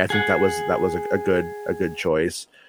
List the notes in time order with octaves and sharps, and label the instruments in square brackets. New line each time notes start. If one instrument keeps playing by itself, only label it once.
[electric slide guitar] G#4 F#5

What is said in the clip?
I think that was that was a, a good a good choice.